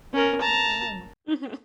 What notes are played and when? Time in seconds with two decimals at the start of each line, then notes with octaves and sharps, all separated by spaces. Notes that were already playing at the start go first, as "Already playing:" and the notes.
0.13 C#4 A#4
0.41 A5 A#5